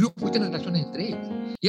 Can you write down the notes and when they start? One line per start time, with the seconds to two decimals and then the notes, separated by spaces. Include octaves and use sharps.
0.21 D#3 F#3 A#3 C#4 F#4
0.58 C4
0.94 C4
1.12 G#3
1.31 A#3